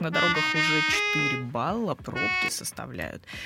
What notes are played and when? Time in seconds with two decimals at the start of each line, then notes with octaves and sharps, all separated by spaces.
0.13 D4
0.34 D#4
0.54 D#4
0.94 G#4
2.15 F#4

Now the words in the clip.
На дорогах уже 4 балла пробки составляют.